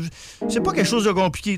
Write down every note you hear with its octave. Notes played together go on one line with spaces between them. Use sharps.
G#3 A#3
E3 F#3
F3 G3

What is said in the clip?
C'est pas quelque chose de compliqué.